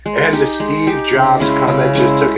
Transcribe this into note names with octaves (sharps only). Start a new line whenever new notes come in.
G#3
D#4 G4
G#3
D#4 G4
C#3
G#3 C#4 E4
C#3
G#3 C#4 E4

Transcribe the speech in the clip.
And the Steve Jobs comment just took